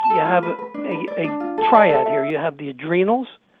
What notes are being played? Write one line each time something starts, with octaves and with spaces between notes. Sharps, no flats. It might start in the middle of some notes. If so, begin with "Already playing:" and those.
Already playing: A5
A4
F4
B4
B4
D4
B4
D5
D4
F4
A4
D5
A4
E5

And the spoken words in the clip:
You have a, a, a triad here. You have the adrenals,